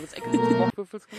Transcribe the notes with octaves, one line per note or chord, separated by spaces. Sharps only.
B2 F#3 A3 A#3 A#4